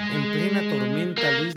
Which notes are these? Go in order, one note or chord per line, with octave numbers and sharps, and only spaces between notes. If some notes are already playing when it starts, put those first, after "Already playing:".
Already playing: G#3
A#3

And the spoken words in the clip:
En plena tormenta, Luis.